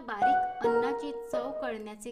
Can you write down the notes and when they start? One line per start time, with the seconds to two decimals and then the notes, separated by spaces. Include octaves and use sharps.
0.22 F#5
0.64 A#4
1.33 D#5